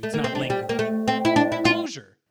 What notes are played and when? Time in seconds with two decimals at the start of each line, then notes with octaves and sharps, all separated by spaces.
0.03 A3
0.14 A#3
0.24 C4
0.35 D4
0.50 G3
0.69 A#3
0.79 A3
1.08 C4
1.25 E4
1.36 D4
1.52 E4
1.65 F4